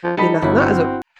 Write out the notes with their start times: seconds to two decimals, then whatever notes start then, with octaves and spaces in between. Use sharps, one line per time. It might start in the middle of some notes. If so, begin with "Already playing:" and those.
0.04 F3
0.17 G3 D#4 A4 D#5 B5
0.42 G1 F#3 E4
0.60 C4 F#4